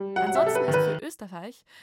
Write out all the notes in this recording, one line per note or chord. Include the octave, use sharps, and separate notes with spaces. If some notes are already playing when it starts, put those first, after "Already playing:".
Already playing: G3
F#3 F#5
F#5
E5
C3 A4
B4
D#3
B4